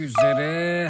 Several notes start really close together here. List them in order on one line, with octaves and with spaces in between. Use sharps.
D6 E5 D#6